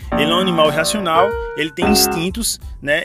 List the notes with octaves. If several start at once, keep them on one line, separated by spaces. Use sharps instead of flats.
A#1
A#4 F#6
C#2 F#4 E7